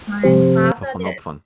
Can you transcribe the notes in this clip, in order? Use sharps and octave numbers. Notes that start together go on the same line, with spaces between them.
C3 F3 C4 G4 C5